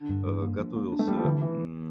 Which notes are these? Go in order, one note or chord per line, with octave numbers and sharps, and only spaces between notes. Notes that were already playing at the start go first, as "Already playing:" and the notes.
Already playing: D3
G2
G2
A#3
F3
A#3
D4
A3
G3 A#3
F3
D3 E3
E3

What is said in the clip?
э, готовился